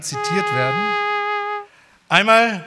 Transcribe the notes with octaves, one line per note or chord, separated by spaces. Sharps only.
G#4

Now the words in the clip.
zitiert werden. Einmal,